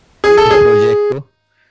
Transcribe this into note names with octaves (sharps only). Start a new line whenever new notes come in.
G#4
A4
G#4